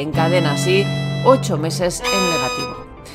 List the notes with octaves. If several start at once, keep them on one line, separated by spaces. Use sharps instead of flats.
C#3 F#3 C#4 E5
B3 D#6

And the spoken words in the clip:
Encadena así ocho meses en negativo